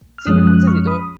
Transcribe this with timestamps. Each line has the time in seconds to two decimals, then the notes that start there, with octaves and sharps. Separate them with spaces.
0.18 F6
0.27 F#2 F3 G#3 C#4 D#6 F#6
0.46 D#6 F#6
0.67 C#6 F6
0.87 B5 D#6